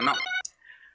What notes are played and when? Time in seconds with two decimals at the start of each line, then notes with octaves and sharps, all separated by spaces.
0.01 C6
0.08 F5
0.14 F#6
0.20 C6
0.26 F#5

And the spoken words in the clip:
No.